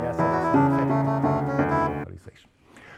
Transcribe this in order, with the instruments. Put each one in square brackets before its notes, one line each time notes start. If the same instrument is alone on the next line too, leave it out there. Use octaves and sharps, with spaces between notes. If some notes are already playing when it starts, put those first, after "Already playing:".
Already playing: [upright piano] E2
[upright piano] E2 [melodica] E4
[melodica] F#4
E4
[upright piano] C#3 [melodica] D4
[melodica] E4
[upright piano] C#3 [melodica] A3
[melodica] A3
[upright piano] D2 [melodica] A3
[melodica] C#4
[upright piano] D2
[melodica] E4